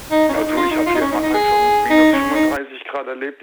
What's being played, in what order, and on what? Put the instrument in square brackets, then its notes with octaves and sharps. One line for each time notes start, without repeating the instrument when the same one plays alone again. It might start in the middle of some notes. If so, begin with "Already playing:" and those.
[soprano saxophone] D#4
C#4
D#4
D#4
F4
D#4
F4
D#4
C#4
D#4
D#4
G#4
D#4
C#4
D#4